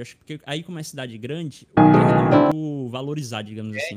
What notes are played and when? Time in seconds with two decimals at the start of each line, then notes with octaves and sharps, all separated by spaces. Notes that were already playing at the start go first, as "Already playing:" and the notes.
1.77 B1 D#3 G#5
1.94 B2 G#3 A3
2.08 E3
2.31 D3 C4 E4